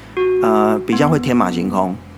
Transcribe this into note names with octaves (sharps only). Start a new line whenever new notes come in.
F#4
B3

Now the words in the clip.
呃比较会天马行空，